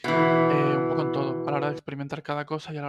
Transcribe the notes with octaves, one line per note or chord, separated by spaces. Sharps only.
B2 E3